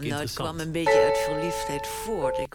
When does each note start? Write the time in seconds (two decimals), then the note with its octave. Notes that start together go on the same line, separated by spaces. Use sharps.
0.86 A4 C#5 G#5 B6
2.22 C5 A5